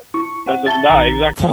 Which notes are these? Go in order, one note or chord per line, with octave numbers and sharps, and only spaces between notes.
E4 C#6
C4 F#5
E5 A5 C#6 A6 G7
A#1 D#3 A#5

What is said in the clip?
Da, să- Da, exact.